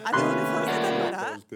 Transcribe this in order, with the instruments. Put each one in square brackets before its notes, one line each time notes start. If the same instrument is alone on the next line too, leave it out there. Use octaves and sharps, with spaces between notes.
[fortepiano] C3 C6 F#6 [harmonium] D#3 A3 A#3 [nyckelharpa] C#4 B4
[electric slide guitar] F4 D5 F#5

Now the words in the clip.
að því honum fannst þetta bara